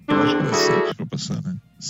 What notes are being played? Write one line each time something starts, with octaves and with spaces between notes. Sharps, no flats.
E2 D3 C4 D4
G3 E4 F#4 G#4 A4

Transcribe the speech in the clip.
Eu acho que era sete para passar, né?